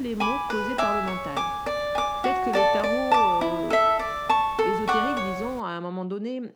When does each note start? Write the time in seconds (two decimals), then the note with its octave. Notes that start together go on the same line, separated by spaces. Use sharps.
0.20 G#5 B5 D6
0.50 B4
0.78 E5 G#5 D6
1.07 C#5
1.37 G#5 D6
1.66 D5
1.95 G#5 D6
2.24 F#4
2.53 A4 D5 A5
2.83 D5
3.11 A5 D6
3.41 E4
3.70 A4 E5
3.99 D5
4.29 A5 C#6
4.59 A4
4.88 D5 F#5 C#6
5.17 C#5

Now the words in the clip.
les mots causés par le mental. Peut-être que le tarot euh, ésotérique, disons, à un moment donné,